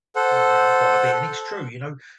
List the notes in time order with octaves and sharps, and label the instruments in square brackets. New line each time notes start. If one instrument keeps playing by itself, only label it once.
[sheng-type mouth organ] A4 C5 F#5